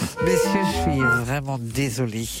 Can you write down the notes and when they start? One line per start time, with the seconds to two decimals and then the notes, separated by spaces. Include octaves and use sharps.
0.16 A#4 B4
0.44 G3 E4 A5
0.70 E2
0.98 D#2 D3 A#3 C6 E6 F6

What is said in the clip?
Messieurs, je suis vraiment désolé.